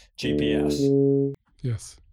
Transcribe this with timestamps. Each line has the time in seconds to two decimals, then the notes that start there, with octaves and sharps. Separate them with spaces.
0.23 D2
0.78 C#3